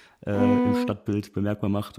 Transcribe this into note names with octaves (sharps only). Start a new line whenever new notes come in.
B3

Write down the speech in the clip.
äh, im Stadtbild bemerkbar macht.